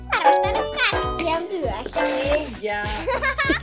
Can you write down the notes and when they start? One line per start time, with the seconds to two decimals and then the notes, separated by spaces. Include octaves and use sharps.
0.24 F#3 E4 C#5 G#5
0.55 A4 D5
0.93 B2 D3 D#5
1.96 F3 D4 E5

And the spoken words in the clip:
varoittanut karkkia myös.